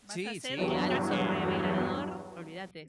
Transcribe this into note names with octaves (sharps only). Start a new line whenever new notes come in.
E2 G2 F#3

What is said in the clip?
Vas Sí, a ser sí, el claro caso que- revelador Olvídate.